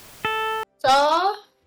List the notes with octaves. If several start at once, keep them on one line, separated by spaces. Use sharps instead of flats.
A4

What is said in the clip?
Co?